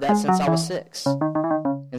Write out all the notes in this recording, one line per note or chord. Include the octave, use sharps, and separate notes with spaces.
G#3
F#3
E3
C#3
D#3
D#3
E3
D#3
C#3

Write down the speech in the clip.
that since I was six in